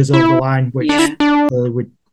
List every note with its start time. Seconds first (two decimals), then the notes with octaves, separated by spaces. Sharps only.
0.13 E4
0.89 D4
0.99 E4
1.20 D4